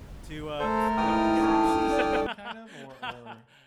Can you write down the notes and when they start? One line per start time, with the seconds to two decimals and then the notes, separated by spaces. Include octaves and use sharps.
0.60 A3 A4 A#4 C5
0.98 G#2 E3 G5 D#6 F6
1.40 D3 C#4 G#5
1.88 A4 D5